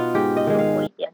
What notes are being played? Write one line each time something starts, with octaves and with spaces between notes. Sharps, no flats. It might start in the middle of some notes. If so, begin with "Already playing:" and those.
Already playing: B2 B3 D#4 F4
G#2 G4
D#5
D#3 G#3
F5